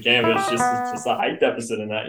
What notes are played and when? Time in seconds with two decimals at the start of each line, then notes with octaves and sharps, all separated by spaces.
0.24 E4
0.36 G4
0.48 D#5
0.60 B3